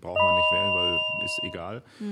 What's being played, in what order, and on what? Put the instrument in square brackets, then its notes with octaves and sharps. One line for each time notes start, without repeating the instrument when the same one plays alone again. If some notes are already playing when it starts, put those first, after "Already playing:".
[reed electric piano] D#5 B5 [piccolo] F7